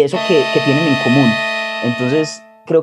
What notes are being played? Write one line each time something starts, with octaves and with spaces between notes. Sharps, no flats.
A3 D#5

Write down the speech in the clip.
eso que, que tienen en común. Entonces, creo